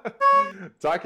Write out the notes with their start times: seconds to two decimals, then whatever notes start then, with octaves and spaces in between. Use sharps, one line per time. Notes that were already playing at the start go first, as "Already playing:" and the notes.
0.21 C#5